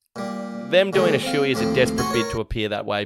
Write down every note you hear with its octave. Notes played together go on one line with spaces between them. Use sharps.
A#2 G3
A#2 D3 D#3 F#3 G#3
C4 F5
D#2 A2 F3 C4
F#4 F#5 G#5 C6 C#6
A#4 C#5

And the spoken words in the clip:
them doing a shoey is a desperate bid to appear that way.